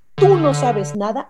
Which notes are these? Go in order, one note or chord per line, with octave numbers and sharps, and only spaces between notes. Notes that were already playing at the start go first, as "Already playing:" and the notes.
D3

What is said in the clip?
tú no sabes nada.